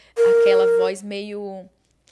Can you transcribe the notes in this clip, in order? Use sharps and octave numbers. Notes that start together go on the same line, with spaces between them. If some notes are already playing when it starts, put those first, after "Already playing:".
A#4